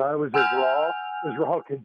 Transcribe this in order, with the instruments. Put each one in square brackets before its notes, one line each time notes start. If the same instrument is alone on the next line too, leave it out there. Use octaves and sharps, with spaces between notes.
[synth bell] F#5 G#5 E6 F6 G6 F7